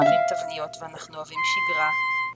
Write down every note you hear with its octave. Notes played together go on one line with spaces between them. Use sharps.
E5 F5
C6